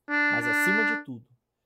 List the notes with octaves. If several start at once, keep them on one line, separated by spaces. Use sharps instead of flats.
D4
D4